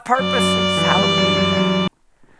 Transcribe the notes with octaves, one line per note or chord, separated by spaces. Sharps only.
F#2 D5
F#2
F#2
E3
G3
F#2
F#2
F#2